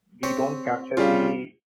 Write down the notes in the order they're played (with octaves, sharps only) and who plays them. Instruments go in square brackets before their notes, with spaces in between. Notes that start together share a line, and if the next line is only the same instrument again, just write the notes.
[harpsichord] C4 G4 C#5
[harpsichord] C#3 [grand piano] G3 F4